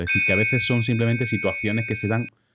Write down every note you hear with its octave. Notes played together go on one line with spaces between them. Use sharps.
G6 C#7 D#7